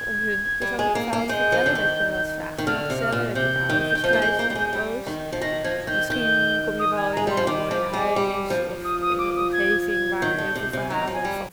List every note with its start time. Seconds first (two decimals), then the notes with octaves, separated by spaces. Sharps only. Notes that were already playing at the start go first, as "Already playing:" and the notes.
Already playing: G#6
0.62 G3
0.79 G#3
0.95 A#3
1.13 A#3
1.29 G#3 G6
1.52 F3
1.66 D3
1.75 D#3
2.58 D#3
2.67 D3 F6
2.90 C3
3.12 A#2
3.35 C3 G6
3.70 D#3
3.95 D#3
4.04 F3
4.13 A#3
4.22 G#3
4.39 A#3
4.50 G3
4.55 G#3
4.73 G3
5.07 D#3
5.32 F3
5.42 D#3 A#6
5.64 F3 G#6
5.87 D#3 G6
6.10 D#3 G6
6.79 D#6
6.96 G#5
7.13 G#3 A#5
7.27 G3 C6
7.37 F3
7.47 D#3 D6
7.71 F3
7.93 G#3
8.16 G3
8.50 F3
8.85 D#6
9.01 D#6
9.19 D6
9.36 D#6
9.53 G#6
9.88 G#6
10.21 D#3 G6
10.38 D3
10.56 C3
10.73 C3
10.80 G#5
10.90 D#3 A#5
11.07 F3
11.14 G#5
11.25 G3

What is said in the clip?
om hun persoonlijke verhaal te vertellen. Dat je wat vragen mag stellen, dat je daarover schrijft in een post. Misschien kom je wel in een heel mooi huis of in een omgeving waar heel veel verhalen van